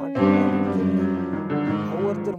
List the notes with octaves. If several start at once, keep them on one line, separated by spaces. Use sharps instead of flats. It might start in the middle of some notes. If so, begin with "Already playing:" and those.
Already playing: C#4
G2 C4
B3
F#2 G3
F#3
F3
D#3
D3
G#2 D#3
F3
F3